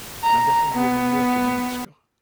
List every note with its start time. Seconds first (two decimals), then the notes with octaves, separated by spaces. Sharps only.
0.23 A#5
0.75 B3